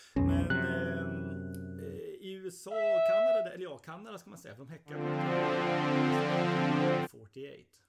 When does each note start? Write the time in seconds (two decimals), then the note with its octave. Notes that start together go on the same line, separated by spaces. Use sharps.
0.16 B1 F2 C#4
0.50 F#2 C3 F#6
2.72 E5
4.85 D3 F3 C4